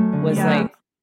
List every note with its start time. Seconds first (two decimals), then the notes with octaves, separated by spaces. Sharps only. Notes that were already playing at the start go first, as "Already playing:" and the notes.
Already playing: F#2 A3
0.13 D3
0.36 F#2 B3
0.48 C#4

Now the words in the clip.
Was yeah. like